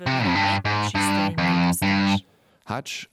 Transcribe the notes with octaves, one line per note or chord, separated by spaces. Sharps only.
C3
F2
G2
G#2
G2
F2
G2